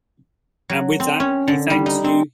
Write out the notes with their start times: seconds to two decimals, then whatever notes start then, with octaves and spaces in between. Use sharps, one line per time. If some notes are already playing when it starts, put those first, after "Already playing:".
0.70 F#3
1.00 C4
1.20 C#4
1.48 D3
1.70 G3
1.86 D#4
2.05 C4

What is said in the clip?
And with that, he thanks you.